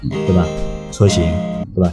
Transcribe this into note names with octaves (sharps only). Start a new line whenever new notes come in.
D#2 D#3 G#3
D#4
C4
A#1 G#2 F3 G#3